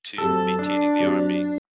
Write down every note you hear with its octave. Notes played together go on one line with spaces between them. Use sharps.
F#2 F#3 C4 G4 A4
D4
F#2 F#3 C4 G4